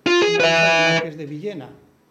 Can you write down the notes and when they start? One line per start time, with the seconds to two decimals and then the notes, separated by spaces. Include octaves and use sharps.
0.07 F4
0.22 G#4
0.40 B4 E5